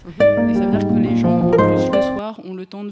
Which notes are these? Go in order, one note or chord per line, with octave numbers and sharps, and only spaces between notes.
G#2 D5
A#3
G3
G#2
A#2
A#2
F3
F3
A#4
G#2 C5
C4
C4 D5